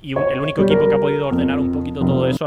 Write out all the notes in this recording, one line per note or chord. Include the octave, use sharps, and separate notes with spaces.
C#5
G3
A#4
F2
F1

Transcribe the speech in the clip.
y un- el único equipo que ha podido ordenar un poquito todo eso